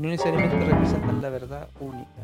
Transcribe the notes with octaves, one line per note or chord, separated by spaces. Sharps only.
G4 G#4 C#5 A#5
G#1 A#2 F#3 D5 C7 C#7
F2 F3 A3 C#4
F1 A#1 E2 G2 C#3 E3
F2 G#3
G#2 B2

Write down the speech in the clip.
no necesariamente representan la verdad única.